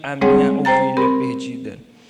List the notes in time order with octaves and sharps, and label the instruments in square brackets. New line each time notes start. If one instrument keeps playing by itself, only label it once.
[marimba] G3 G#3 C4 G#4 C#5 F#5
C5 G5 A#5 A6
C4 G4 A#4 B5